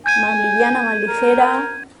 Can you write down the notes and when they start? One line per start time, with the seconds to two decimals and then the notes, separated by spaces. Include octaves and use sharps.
0.06 G#5 G6 G#6 D#7
1.09 A#4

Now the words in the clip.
más liviana, más ligera,